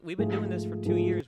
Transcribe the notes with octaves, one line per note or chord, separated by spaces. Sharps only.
G#2 F3 A3 F4 G#4
G#2 F3 A3 F4 G#4